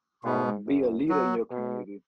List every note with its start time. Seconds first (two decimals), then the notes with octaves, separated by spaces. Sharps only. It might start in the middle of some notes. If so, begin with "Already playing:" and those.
0.24 G#2 B2
0.67 F#2
1.09 F#3
1.51 B2